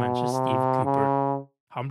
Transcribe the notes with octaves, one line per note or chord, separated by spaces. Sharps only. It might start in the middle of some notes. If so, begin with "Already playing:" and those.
Already playing: B2
C3
C#3